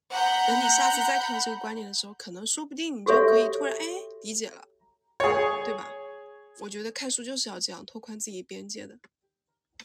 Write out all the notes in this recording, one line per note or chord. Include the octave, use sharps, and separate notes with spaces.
F#5 A#5 B5 F#6 G6
F#4 G4 A4 C#5 E5
G#4 C#5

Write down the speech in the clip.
等你下次再看到这个观点的时候，可能说不定你就可以突然哎理解了。对吧？我觉得看书就是要这样拓宽自己边界的。